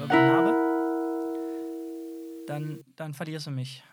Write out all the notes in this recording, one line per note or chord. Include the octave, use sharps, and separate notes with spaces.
E4 A#4 F#5